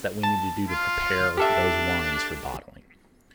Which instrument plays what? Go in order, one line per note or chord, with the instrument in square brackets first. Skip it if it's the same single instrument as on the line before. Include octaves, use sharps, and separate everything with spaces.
[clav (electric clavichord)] A5
[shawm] F4
[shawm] D4 [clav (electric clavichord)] G4 A4 E5